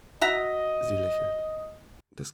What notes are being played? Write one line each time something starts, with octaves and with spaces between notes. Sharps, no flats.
F#4 D#5 E5 A#5